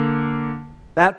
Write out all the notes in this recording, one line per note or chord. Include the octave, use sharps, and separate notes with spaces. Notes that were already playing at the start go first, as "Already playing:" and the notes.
Already playing: D3 A#3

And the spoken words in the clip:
That,